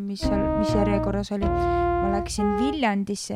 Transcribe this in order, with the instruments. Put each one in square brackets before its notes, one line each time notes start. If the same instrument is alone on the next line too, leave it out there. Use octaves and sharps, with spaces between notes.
[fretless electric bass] D1 C2 C4 [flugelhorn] D#4
[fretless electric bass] A#1 A#2
[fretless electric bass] A#1 D#2 [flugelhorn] F4
[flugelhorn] G#4